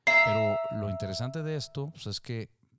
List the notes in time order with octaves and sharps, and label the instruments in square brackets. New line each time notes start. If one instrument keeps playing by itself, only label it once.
[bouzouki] E5 A#5 [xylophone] C7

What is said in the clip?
Pero lo interesante de esto pues, es que